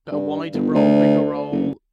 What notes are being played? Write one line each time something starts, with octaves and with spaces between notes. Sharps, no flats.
G2
G1
D2
F#1